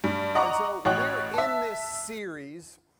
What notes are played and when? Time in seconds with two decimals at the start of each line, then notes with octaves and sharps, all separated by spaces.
0.04 G2
0.35 D#5 F#5 A#5 C#6 D6
0.85 A1 F#4 C#5 D#5 G5 F#6
1.34 E5 A5